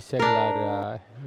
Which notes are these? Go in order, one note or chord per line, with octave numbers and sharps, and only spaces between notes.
D4 A#4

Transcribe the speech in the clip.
seglar uh,